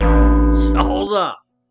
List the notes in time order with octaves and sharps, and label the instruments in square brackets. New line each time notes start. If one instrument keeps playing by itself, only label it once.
[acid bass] A1 [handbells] A#3 D4 B4